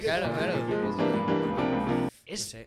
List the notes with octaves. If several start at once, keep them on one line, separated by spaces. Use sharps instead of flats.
A#2
F3 G#3
A#2
F3 G#3
G2
E3 G3 A#3 D4
G2
E3 G3 A#3 D4
C#2
C3 F3 A#3 D4
C#2
C3 F3 A#3 D4